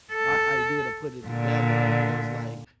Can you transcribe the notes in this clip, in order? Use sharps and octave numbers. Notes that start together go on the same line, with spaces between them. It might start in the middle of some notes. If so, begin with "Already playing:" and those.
A4
A#2 D3